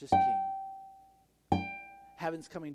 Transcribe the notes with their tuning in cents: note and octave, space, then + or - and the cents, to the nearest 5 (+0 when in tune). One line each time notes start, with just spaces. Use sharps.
G5 -15
G5 +15